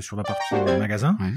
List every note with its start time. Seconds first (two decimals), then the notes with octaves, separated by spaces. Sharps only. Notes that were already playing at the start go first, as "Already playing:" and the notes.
0.24 D5 G5
0.40 G5 A#5 C#6 A#6
0.51 A#3 D4 F#4 G4 C5
0.66 G3 C4 C5 D5 G#6